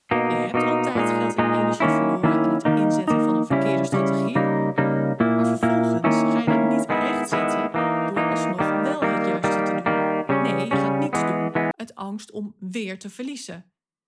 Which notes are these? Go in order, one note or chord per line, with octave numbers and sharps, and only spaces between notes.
B2 A#3 D#4
B2 A#3 D#4
A#2 G#3 D#4
A#2 G#3 D#4
D#3 A#3 C#4 E4
D#3 A#3 C#4 E4
D#3 A#3 D#4
D#3 A#3 D#4
C#3 G3 C#4 E4
C#3 G3 C#4 E4
C#3 G3 A#3 D#4
C#3 G3 A#3 D#4
A#2 A#3 E4
A#2 A#3 E4
D#3 A#3 C#4 E4
D#3 A#3 C#4 E4
D#3 G#3 B3 E4
D#3 G#3 B3 E4
E3 A#3 D#4
E3 A#3 D#4
D#3 G3 A#3
D#3 G3 A#3
D#3 G3 A#3
D#3 G3 A#3
C#3 G3 C#4
C#3 G3 C#4
E3 G#3 B3
E3 G#3 B3